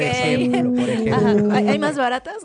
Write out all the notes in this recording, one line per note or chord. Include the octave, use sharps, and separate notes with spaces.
B3
A3
G#3